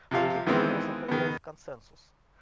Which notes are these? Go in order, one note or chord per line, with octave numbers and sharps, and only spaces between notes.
C3 F3 G4 F5
D#3 E3 G#3 B3 C4
D#3 B3